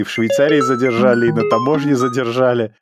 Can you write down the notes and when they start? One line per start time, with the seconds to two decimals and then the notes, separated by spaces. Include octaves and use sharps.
0.16 C7
0.30 C#5
0.49 A4
0.61 E6
0.86 C7
0.98 G#3
1.13 F#6
1.28 D#3
1.40 G#4
1.51 C6
1.74 C#4
2.00 D#6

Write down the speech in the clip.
и в Швейцарии задержали, и на таможне задержали?